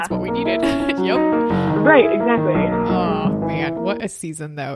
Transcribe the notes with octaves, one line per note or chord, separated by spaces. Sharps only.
B1
A#3
E4
C#4
C#4
F#3
D#4
A#3
F#1
D#3
G#4
E4
A#3
D#3
B1
A#3
B1
G#3
G#1
E3
E4
A#3